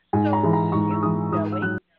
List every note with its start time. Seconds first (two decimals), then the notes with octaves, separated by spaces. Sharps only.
0.13 G#2 G#5
0.33 A#5
0.43 E3 G#3
0.53 A#5
0.72 G#2 C#6
0.91 E6
1.02 E3 G#3 D#6
1.32 G#2 D#6
1.52 E6
1.62 F#3 F#6